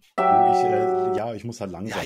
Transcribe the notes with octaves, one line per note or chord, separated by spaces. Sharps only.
F#3 G4 E5